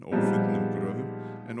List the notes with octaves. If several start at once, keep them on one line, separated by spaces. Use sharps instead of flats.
A#2 F3 G3 G#3 B3 D#4